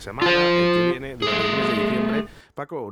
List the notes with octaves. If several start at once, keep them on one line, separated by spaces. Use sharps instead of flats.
F4 C5
A3 G#4